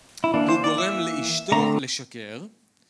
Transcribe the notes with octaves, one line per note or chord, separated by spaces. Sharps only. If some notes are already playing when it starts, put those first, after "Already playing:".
E4
E3 A#3 D4
C5
D5
E5
D3 A3 C4 A#5